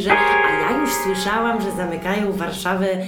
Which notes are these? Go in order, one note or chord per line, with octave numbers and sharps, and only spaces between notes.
G4 G#4 A#4 C5 C#5